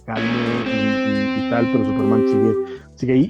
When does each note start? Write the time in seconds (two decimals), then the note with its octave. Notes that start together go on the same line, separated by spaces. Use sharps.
0.17 A3 C#4
0.66 C4
2.00 G4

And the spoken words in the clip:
calme y, tal, pero Superman sigue, sigue ahí.